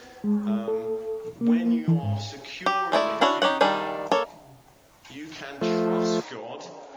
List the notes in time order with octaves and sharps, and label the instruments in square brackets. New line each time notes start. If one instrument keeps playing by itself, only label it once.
[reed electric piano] G#3
A4
A#3
E3
G#2
[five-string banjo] G4
G#3 A3 E4 D5
C#4 D4 E4 F#4 C#5
D#4 G4 C#5 F#5
D#3 G3 D4 G#5
A#3 A4 C#5
[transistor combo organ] F3 A3